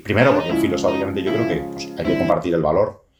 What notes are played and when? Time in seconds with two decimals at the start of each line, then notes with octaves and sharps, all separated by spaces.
0.21 C#4
0.30 D4
0.40 D#4
0.49 C#3 F3 G#3 C#4 E4 F4
0.88 D#4
1.27 C#3 F3 G#3 C#4 E4 F4
2.05 D3 G3 C4 E4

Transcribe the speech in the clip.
Primero, porque filosóficamente yo creo que pues, hay que compartir el valor